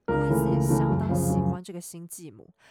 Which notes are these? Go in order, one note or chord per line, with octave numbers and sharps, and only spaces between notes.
C#2 A#4
C#3 E3 A3
C#2
C#3 E3 A3
F#2
C#3 F3
F#2